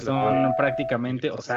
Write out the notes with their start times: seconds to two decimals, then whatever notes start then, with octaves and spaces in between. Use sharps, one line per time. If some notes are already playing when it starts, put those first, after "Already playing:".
0.16 F#5
0.22 E5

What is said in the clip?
son prácticamente, o sea...